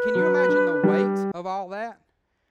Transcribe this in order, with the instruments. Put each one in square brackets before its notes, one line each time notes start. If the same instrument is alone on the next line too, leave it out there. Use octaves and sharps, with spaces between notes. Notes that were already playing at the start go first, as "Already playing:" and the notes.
Already playing: [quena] B4
[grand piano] F#3
D4
G3